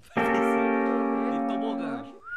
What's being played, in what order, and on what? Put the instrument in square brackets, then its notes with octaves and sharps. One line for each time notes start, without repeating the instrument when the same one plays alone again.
[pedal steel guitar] A#3 C#4 G4 A4 A#4